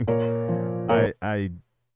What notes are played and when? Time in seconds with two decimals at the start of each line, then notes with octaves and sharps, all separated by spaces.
0.07 A#2 A#4 C#5
0.49 F3
0.89 A#2 A#4 C#5